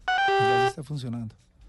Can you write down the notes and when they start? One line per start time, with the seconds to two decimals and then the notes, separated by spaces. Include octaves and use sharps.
0.08 F#5
0.18 G5
0.28 G4